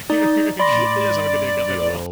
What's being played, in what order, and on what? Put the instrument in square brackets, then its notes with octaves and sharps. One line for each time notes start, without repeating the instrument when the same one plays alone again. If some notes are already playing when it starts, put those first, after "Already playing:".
[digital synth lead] D#4 [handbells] D5
[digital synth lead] D5 [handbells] B5 C6 A#6